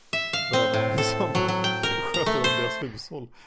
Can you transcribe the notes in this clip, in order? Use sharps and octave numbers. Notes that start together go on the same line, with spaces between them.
E5
F5
C4
A2
A4
F#3
F#3
G5
A#4
A#5
A3
C5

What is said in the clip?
behöver någon som sköter om deras hushåll.